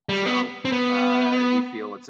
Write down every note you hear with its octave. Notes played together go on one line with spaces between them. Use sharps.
G3
B3
C4
B3